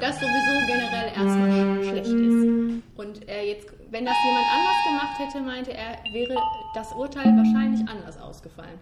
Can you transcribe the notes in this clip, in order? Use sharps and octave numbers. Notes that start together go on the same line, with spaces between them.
G#5
G3
A#3
G#5 A#5
F7
A5
A3